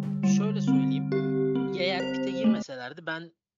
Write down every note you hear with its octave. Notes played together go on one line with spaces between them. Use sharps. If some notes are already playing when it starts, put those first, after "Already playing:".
Already playing: D3 G3
G3
C4
G4
C4
C5
A3